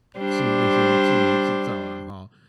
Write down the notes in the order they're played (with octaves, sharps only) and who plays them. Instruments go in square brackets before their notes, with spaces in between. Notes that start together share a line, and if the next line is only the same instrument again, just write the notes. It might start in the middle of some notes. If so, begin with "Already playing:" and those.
[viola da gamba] G3 D4 C5